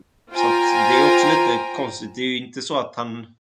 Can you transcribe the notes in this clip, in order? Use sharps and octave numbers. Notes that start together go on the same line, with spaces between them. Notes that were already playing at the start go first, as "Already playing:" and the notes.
F4 C5 G5 G#5 A#5